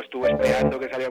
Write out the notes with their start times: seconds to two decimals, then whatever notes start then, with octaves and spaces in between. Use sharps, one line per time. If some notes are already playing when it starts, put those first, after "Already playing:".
0.23 D2 D5
0.39 D2 C5
0.54 D2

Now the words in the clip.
estuvo esperando que saliera